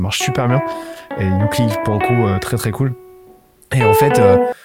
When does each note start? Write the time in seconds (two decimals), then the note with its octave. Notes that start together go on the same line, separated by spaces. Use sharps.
0.20 F#4
0.50 E4
1.11 C#4
1.40 D4
1.71 E4
2.01 F#4
3.81 A4
4.11 B3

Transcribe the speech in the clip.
marche super bien. Et YouClick.co, euh, très très cool. Et en fait, euh,